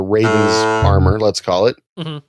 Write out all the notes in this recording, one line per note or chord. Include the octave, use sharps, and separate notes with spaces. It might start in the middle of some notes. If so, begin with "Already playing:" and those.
A2
F2 C3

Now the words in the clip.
Raven's armor, let's call it, Mhm.